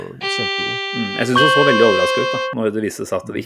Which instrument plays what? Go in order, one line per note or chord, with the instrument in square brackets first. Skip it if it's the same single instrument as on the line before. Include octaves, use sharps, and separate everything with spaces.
[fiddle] G4
[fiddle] C5 [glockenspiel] C#6 G6 F#7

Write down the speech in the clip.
kjempegod. Mm, jeg syns han så veldig overraska ut da når det viste seg at det